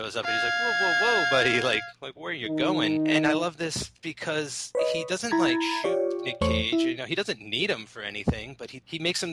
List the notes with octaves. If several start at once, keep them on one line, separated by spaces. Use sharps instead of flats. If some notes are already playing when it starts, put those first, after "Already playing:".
F5 G#6
D#3 D#4
B4 C#5 D#5
E4 A#5 B5 G#6 A6
F4 G4 C#5 D5
E2 A3 C5 C#5 C#6 C#7
E4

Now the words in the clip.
up, and he's like, "Whoa, whoa, whoa, buddy! Like, like where are you going?" And I love this because he doesn't like shoot. Nick Cage, you know, he doesn't need him for anything, but he, he makes him